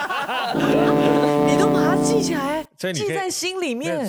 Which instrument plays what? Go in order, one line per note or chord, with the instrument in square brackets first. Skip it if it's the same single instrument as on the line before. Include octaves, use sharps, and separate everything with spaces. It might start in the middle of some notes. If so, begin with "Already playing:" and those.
[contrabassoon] A1 [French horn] D3
[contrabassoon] F1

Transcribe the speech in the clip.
你都把它记起来，记在心里面。